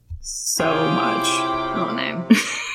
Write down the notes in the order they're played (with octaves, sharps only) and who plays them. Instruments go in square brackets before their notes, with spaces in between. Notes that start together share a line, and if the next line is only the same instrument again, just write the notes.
[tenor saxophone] C3 [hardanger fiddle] E4 D6 [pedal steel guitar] F4 G#4 C#5 [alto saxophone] G5